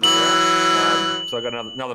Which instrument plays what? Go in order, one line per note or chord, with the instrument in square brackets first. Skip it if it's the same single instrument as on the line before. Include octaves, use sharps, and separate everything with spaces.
[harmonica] E3 F#3 [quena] E6 [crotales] F#7